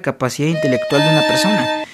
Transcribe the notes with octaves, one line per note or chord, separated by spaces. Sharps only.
D#5
D#4 A5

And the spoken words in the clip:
capacidad intelectual de una persona.